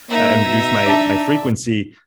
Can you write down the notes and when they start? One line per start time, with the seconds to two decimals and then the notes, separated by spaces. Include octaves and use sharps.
0.10 A#3 D#4 E5
0.45 B2
0.86 D4 D5 A5